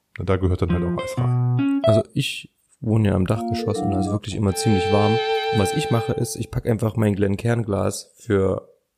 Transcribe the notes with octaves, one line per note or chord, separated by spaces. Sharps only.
F3
C5
B2
C#4
E5
A#3 F4 F5
A4 A#4
F#3 D4 E4 F5 F#5
G#4 D#5 D6
A4 G5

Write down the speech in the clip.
da gehört dann halt auch Eis rein. Also ich wohne ja am Dachgeschoss und da ist wirklich immer ziemlich warm. Und was ich mache ist, ich pack einfach mein Glencairn-Glas für